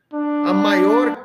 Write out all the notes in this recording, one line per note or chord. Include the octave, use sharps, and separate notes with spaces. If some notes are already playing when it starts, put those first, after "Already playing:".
D4